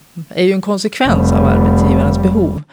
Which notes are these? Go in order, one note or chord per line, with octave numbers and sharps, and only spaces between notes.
F1 G3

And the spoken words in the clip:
är ju en konsekvens av arbetsgivarens behov.